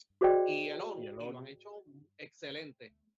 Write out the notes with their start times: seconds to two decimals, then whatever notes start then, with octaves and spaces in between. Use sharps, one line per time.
0.21 F#4 G#4 C5 D5 D#5 G5